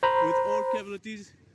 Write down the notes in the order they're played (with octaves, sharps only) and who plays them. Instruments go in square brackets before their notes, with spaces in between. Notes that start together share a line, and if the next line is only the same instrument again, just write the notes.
[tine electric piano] C5 A#5 B5